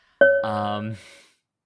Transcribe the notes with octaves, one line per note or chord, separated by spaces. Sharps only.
C#5